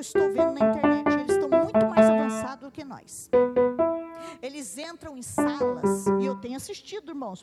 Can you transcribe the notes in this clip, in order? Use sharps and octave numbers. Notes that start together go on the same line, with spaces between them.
G4
E4
A3
D4
D4
G4
E4
A3
A3
B3
B3
E4
D4
B3
G3
G3